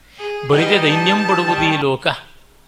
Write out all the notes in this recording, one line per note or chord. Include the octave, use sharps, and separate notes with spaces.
G#4
G3 B3 D#4 D#5
A5
D#3 G3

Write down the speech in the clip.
ಬರಿದೆ ದೈನ್ಯಂ ಈ ಲೋಕ.